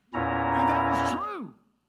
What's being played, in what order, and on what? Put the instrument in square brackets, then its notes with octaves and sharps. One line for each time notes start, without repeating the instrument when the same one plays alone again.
[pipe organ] E2 A#2 C#4 E4 A#5